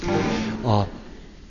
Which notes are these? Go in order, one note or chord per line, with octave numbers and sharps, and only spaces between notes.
F3
G2
D#3
F#2
A2